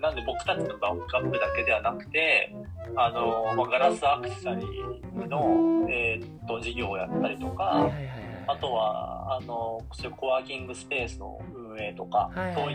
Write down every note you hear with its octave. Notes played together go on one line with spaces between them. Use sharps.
F2 G#5
F5
C3 E3 G3 C#5
C#5
C5
F2 C5
B4
C3 E3 G3 C5
C#5
E2
C3 F3 G#3
E2
C3 F3 G#3
A#2 E5
F5
F3 A3 E5
D#5
A#2 C#5
F3 A3 C5
B2 G#4
F#4
G4
F#3 F#4
A#3
G4
B2 G4
F#3 A#3
A#2 E4
F3 A#3
A#2
F3 A#3
F#2 B3
C#3 E3 G#3 B3
C4
B3
F#2 C4
C#3 E3 G#3 D4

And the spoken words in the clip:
なんで僕たちのバックアップだけではなくて、あのまあ、ガラスアクセサリーの、えーっと、事業をやったりとか、はいはいはいはい。あとは、あの、そういうコワーキングスペースの運営とか、はいそうはい。